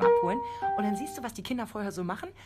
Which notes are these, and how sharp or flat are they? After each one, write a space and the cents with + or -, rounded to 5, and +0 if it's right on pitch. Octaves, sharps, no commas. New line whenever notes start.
A#4 +25
G4 +0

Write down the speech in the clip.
Abholen. Und dann siehst du, was die Kinder vorher so machen.